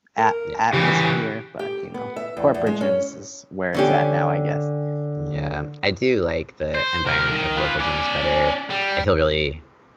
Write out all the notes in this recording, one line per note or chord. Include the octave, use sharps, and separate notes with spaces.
A#4
C#3 E3 G4
G4
B3
E5
E2
E2
G#3
C#4
D3 C#4 G4
C5
C2 A#4
D#3
F4 B4
C#4 D5
G3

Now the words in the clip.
at- Yeah. atmosphere, but you know, corporate gyms is where it's at now, I guess. Yeah, I do like the environment of local gyms better. I feel really,